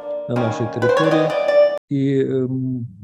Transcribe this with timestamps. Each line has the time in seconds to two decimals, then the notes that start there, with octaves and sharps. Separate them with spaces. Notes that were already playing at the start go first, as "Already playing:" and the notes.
Already playing: D3 A#3 D5
0.36 D#3 G3 A#3 C#4
0.82 B4
0.89 C5
0.97 C#5
1.04 D5
1.11 E3 G3 B3 D#5
1.30 D5
1.48 D5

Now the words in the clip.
на нашій території, і ем,